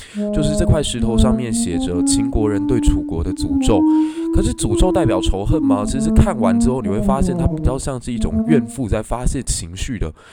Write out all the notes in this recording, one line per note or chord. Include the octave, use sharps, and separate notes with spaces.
G#3
A#3
A3
A#3
C4
C#4
D4
D4
D4
C#4
C4
D#4
E4
E4
F4
E4
D#4
C#4
C4
A3
A3
A#3
G#3
G#3
G3
F#3
F3
E3
D#3
D#3
A3
A3
A#3